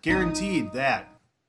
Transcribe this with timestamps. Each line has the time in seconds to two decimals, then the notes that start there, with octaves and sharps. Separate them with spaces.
0.08 G#1 D#4 D#6